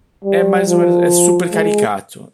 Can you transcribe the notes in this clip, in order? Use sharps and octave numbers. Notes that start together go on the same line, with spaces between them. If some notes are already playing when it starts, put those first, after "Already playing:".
G3
F3
G#3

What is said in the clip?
é mais ou menos, é super caricato.